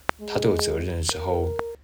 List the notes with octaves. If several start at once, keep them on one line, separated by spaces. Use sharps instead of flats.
G#3
A#4